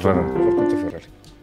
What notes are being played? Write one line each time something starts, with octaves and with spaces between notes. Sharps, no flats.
C2
F3
D4